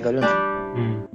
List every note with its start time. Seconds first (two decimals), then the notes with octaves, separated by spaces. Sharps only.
0.21 G3 D4 G4 D5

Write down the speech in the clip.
કર્યું ને.